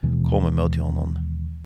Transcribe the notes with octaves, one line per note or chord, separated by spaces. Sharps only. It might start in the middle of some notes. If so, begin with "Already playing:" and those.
D#2 B2 E3 G#3